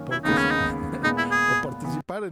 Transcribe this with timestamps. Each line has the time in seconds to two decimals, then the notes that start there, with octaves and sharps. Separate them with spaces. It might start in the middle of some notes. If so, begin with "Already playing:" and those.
Already playing: F#2 D#3 A#3 C#4
0.11 E4
0.24 D#2 C#3 G#3 B3 D#4
0.38 C#4
0.51 D#4
1.04 A#2 G#3 B3 D#4
1.17 E4
1.31 G#4
1.84 E3 B3